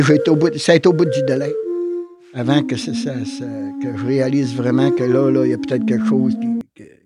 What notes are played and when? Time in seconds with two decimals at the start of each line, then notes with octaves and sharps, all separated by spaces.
0.08 C5
0.17 A#4
0.26 A4
0.33 A#4
0.86 A#4
1.06 C5
1.26 A#4
1.38 A#4
1.46 A4
1.64 F4
2.42 D#4
2.62 C4
2.82 A#3
3.01 C4
3.21 C#4
4.69 D#4
4.79 F4
4.99 F#4
5.09 F4
5.17 D#4
5.57 C#4
5.76 A3
5.95 A3
6.16 A3
6.29 C4
6.35 A#3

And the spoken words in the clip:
Mais au bout, ça a été au bout du délai. Avant que, ça, ça- ça- que je réalise vraiment que là, là, il y a peut-être quelque chose qui, qui,